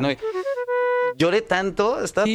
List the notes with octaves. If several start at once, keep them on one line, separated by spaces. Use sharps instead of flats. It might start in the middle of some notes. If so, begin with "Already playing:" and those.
A4
F#4
C#5
B4
B4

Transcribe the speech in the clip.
¿no? Lloré tanto, estaba ¿Sí?